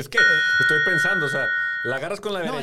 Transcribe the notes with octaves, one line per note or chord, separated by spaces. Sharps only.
F6 F#6 A#6